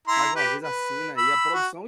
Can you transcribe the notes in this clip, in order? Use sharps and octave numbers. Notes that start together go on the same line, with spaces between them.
E4 A#5 C6
G4 B4
B4
B5 E6
F#4